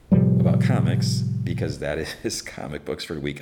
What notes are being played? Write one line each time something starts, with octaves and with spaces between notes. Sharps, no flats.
A2 C3 F3 G3